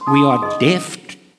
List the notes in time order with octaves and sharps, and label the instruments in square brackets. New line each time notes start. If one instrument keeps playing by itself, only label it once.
[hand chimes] C6
[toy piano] D#4 [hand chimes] D#6
[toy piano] G#4 D#5 C6